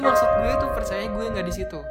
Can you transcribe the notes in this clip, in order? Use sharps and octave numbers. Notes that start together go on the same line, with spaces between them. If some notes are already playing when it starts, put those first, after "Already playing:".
C5 C#5 D#5 F5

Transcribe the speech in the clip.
maksud gue tuh percayanya gue nggak di situ.